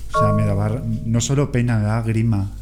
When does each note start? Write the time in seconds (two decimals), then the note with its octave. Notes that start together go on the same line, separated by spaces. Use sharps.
0.14 D#3 A4 D#5 C#6 F6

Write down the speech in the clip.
O sea, me daba no solo pena, me daba grima.